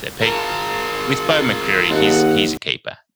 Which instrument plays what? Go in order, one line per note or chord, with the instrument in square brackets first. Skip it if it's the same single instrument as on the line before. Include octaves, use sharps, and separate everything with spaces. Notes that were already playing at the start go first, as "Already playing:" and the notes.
[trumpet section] F4 [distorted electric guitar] G#4 A#4
[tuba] D#2 [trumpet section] A3 D#5 F#5